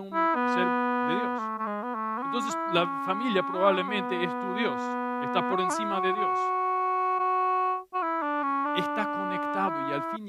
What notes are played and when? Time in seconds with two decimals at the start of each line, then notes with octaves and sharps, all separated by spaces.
0.14 E4
0.35 B3
1.39 A3
1.59 A3
1.66 G#3
1.83 B3
1.95 A3
2.18 B3
2.22 C#4
2.50 E4
2.78 C#4
3.55 E4
3.66 D4
3.77 C#4
3.88 B3
5.53 F#4
5.70 D4
5.74 E4
5.94 F#4
6.16 F#4
7.19 F#4
7.94 F#4
8.02 E4
8.22 D4
8.43 C#4
8.65 D4
9.68 E4